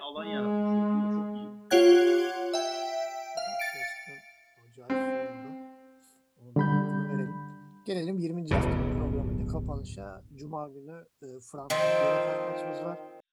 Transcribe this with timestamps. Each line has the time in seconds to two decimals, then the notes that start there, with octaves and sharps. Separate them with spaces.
0.20 G#3
1.70 F4 G4 C#5 F#5 F#6 G#6
2.53 E5 G5
3.37 F5
3.59 A6 C#7 D7
4.90 C4
6.56 D3 G3 B5 G6
8.51 D1 B1 G2 C#3
11.70 D#3 F3 C4 D#4